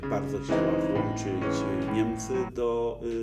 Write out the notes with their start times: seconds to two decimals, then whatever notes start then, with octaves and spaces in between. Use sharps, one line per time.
0.03 C#3
0.49 E3 G#3 C4 D#4
0.95 A2
1.41 E3 G#3 C#4
1.88 A2
2.34 F#3